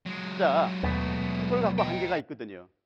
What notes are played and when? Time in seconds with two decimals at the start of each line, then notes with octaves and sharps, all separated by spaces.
0.06 F#3 G#3
0.83 D#2 B2 A3 B3
1.78 D#5 G5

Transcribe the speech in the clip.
자, 수술 갖고 한계가 있거든요.